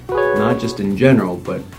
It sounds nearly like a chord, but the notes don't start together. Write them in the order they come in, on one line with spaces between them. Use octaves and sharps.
F#4 B4 G#4 C#5